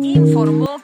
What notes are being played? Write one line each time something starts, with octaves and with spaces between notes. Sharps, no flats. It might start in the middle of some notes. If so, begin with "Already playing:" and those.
Already playing: C#4
D#3